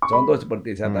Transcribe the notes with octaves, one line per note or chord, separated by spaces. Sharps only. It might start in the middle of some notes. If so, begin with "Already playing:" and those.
C#6
G#3 B5